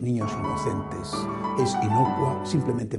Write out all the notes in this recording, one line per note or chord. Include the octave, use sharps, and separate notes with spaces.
E1 D2 D3 C#6
C#6
B5
A2 G3 D4 D6
C#6
B5
G5
F#5
A5
G2 F#3 B3 D4 B5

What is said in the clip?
niños inocentes es inocua simplemente